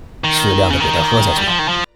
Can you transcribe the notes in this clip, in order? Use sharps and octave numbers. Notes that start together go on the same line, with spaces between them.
D#3
C#3
D#3
G3
F3
D#3
F3